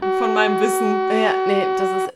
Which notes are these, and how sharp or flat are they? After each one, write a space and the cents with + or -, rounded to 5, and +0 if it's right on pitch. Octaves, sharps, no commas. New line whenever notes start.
F#4 +35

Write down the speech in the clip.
von meinem Wissen. Ja, nee, das ist